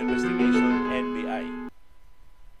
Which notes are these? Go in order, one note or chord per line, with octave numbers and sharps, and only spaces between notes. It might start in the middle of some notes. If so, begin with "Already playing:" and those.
Already playing: B3 A4
F#4
F3
B3
A4
G#3
G#4